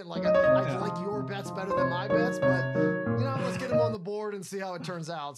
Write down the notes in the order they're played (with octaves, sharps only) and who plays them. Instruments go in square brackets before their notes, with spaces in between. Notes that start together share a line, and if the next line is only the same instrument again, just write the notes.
[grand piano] F#3
D#5
C#5
C3 D#5
F3
C3
F3
C5
C3 C#5
D#3 F#3 C#5
C3 C#5
D#3 F#3
A#2
F#3
A#2 D#5